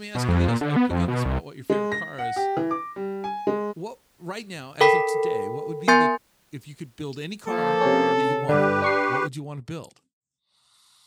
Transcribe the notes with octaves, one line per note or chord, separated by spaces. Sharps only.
B2
F2
A#2
D3
B3
F2
B2
C2
G#3
A#6
F#5
G4
E3
D6
G3
G#5
G#3
A4 A#4 G5 B5 B6
B3 A#4 G#5 C6 G6 A6
F3 A#3 A4
C3 C#4
G2 D3 G4 B4
D4 C#6 C7